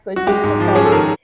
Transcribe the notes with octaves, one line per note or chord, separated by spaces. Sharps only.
F#4
G#3 G4
G#2
F3
G4
C#4 G#4
A4
D#3 G#4 A#4